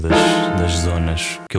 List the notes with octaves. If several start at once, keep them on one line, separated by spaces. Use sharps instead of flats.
E3 F3 G#3 D#4 F4 A4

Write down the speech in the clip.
das, das zonas que